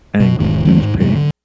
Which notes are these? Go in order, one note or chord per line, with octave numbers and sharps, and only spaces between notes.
B2
E1 G#2 D#3
D#3 G#3 A3
G#2
G2 C3 F#3 G#3
D3